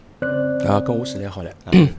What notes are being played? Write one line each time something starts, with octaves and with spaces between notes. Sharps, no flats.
F2 C#3 C4 C5 D5 F#6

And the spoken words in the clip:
啊，跟我先来好了。